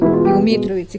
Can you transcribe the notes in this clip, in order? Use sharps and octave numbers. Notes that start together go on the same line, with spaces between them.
E2 B2 G#3 E4
F4
G4
B2 G#3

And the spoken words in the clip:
i u Mitrovici,